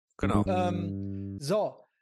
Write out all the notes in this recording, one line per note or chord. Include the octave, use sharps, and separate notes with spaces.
G2
G#2
G2